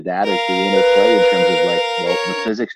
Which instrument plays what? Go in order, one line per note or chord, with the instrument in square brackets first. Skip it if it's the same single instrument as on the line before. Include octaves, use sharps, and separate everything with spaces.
[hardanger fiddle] A#4 F5
[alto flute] B4
[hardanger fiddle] A#4 C#5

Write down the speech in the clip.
that is the interplay in terms of like, well, the physics